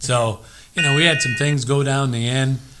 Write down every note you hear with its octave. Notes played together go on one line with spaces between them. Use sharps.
F#6 A#6 D#7 F7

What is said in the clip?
So, you know, we had some things go down the end.